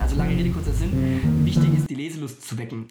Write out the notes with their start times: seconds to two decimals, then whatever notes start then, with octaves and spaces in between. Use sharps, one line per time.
0.01 B1
0.15 E1 C3 F3
0.66 G#1
0.91 F#2 C3
1.23 F2 D#3 A#3
1.55 D3 E3 A#3